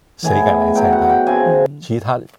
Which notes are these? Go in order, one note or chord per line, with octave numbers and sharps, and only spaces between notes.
A2 E3 G#3 B3 G#5
B2 F#3 A3 G5
F#5
G5
C#3 F3 A3 C4 G#5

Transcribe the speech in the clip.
谁敢来拆他？”嗯，其实他